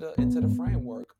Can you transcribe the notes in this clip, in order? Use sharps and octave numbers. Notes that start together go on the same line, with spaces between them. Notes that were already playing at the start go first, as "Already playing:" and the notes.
A#1 B3
G#2
A#1